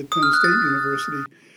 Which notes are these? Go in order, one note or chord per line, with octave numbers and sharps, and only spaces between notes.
D#6
F6
F#6
A6